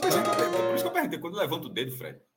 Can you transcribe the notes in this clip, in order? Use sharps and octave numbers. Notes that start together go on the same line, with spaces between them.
F#4
A#2 F3 G#3 G#4
G#4
D#4
F4
A#2 F#3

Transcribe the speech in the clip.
Que eu, por isso que eu perguntei, quando levanta o dedo, Fred,